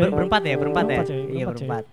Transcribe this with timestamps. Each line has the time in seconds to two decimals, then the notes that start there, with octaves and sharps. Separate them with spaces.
0.12 D3 G4
0.47 D3
1.67 A4